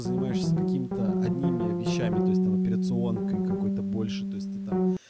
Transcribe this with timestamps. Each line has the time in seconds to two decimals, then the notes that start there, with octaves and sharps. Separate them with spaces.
0.05 F#3
0.18 G3
0.30 F#3
0.43 E3
0.57 F#3
0.91 G3
1.08 F#3
1.25 F3
1.43 F3
1.60 F3
1.86 F3
2.03 F3
2.13 F#3
3.16 G3
3.33 F#3
3.50 G3
4.72 F#3